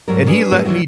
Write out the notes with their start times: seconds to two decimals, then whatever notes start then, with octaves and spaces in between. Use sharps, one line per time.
0.08 G#2 F#3 G3 A4 A#4
0.27 C#4 D4 G#4 B4 C#5
0.52 F#3 A3 C4 G#4 A#4 B4
0.64 D2 G2 F#3 E4 F#4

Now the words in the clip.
and he let me